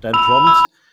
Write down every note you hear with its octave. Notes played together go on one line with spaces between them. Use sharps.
B5 E6 F7
B5 E6